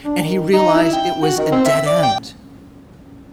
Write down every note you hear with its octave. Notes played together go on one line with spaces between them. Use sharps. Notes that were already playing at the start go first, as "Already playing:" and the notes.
D4
D#3
D#4
E4
G5
F#4
D#3
C4
E5
D5
G5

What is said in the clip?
and he realized it was a dead end.